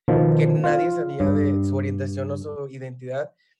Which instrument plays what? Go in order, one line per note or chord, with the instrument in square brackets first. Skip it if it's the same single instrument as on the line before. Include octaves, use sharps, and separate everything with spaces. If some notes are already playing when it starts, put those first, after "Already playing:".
[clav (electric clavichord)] B2 D#3 F3
F4
G2